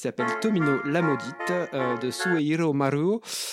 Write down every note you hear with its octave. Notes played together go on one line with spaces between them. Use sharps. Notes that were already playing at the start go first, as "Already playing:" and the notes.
A3 C#4 F4 A4
A#3 F4 A#4 F5
C#4 F4 A#4
F4 A4 D#5
C#4 F4 A4
F#4 A4 C#5 F5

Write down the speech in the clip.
s'appelle Tomino la maudite euh, de Suehiro Maruo